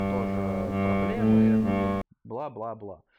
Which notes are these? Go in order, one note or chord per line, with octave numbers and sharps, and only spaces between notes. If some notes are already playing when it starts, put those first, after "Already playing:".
Already playing: G2
G2
A2
G2